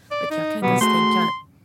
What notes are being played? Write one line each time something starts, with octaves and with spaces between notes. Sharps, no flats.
D5
D#4
B2 F#3 G3 B3
A3 F#4 G#4 C6